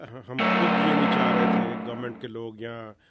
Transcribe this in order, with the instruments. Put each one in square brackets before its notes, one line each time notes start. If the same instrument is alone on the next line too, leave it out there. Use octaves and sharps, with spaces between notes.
[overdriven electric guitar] F#2 A3